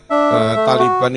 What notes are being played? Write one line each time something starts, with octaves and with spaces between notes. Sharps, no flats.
D4 E5
A3
A3
F#4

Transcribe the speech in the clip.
eh, Taliban